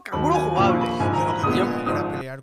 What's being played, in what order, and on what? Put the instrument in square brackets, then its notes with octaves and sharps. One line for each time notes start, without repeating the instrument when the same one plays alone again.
[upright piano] D#2 D#3 F#3 B5
G#5
A#1 A#2 F3 A#3 B5
C#6
B5
A#1 G#2 F3 G#5
A#5
B5
A#1 A#2 G#3 B3 D#6
G#1 G#2 F3 D#6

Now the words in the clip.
canguro jugable. Yo lo que quería era pelear